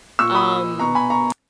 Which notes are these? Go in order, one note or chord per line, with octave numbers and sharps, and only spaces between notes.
A#2 C#6 E6
B5 D#6
B2 A#5 C#6
G#5 B5
A#5 C#6